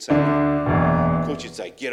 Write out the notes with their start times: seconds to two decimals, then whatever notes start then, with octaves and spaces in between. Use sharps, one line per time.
0.10 D2 D3 D4
0.66 F#1 E2 B2